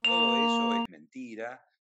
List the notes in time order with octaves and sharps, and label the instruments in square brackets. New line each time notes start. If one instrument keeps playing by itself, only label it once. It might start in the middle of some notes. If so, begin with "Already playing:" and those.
[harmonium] A#3 [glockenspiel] F7